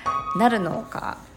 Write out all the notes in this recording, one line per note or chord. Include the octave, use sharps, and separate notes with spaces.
C#6 D#6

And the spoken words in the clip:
なるのか